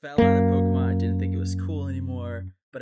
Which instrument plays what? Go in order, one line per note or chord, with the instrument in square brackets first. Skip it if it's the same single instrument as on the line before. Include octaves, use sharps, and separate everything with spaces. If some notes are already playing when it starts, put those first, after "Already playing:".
[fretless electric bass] F#2 A#3